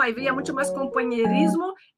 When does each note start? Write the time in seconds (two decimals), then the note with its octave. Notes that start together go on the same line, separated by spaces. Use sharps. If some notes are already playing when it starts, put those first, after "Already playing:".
0.16 F#2 E3
0.55 D2 F#3 C#5
0.92 A#4
1.24 C3 F#3 A3 C#4 D#5 G#5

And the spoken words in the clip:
Había mucho más compañerismo